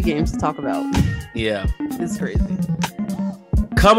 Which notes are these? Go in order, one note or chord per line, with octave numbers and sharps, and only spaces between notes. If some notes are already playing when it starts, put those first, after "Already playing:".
A3
A#3
B3
C#4
C#4
D4
C4
A#3
G#3
F#3
G3
F#3
F3
E3
F3
G#3
G3
G3
G#3
A#3